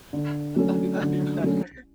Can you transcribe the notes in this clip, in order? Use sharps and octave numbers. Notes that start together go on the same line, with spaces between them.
D3
F#3 A3 C#4
D3
F#3 A3 C#4